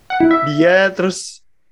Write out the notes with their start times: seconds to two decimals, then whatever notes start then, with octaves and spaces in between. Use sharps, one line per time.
0.10 F#5
0.20 E4
0.31 E5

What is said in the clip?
dia terus